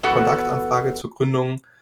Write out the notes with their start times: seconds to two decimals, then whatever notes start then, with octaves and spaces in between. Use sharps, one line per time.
0.03 E2 B3 F#4 A4 F#5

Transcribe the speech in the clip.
Kontaktanfrage zur Gründung